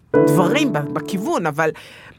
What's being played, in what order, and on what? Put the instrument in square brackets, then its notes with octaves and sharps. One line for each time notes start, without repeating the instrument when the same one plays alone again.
[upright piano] D3 A3 E4 B4